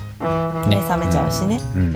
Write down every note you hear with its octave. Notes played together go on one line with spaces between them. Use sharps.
E3
E3
C#3